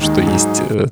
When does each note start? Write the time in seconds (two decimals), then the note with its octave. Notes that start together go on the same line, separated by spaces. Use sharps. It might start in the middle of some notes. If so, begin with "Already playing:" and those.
Already playing: D#2 D#3 G#3
0.26 G#2 F#3 D#4 G#4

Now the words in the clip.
что есть э,